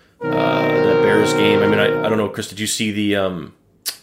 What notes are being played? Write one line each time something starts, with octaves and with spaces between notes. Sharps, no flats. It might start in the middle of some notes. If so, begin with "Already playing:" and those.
B2 D#3 F#3 C4 A#4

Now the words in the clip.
uh, that Bears game. I mean, I, I don't know, Chris, did you see the um,